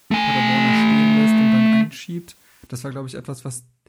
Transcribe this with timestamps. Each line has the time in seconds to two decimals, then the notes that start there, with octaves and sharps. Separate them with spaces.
0.11 A3 G#5